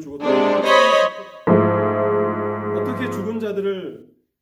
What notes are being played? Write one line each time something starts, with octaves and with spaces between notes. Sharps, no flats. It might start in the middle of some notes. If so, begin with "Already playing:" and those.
C3 G#3 D4
C5 C#5 D#5 B5
G#2 F3 G#3 A3 E4